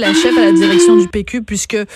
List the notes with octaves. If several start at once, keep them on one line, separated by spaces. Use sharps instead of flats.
D#4
E4
F4
E4
E4
F4